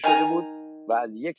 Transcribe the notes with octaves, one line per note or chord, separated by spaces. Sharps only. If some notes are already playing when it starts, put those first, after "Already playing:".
D#3 G#5 A#5